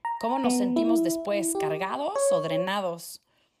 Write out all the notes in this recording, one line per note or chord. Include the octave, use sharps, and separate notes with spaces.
A#5
B3
E4
G4
C#5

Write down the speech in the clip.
¿cómo nos sentimos después? ¿Cargados o drenados?